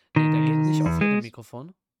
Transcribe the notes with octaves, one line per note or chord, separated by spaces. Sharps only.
D#3
E2
G#3